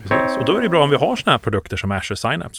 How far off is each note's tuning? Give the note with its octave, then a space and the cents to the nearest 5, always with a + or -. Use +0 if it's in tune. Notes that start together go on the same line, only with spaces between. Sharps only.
C4 +0 D#4 +40 C#5 +0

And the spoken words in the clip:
Precis, och då är det bra om vi har sådana här produkter som Azure Synapse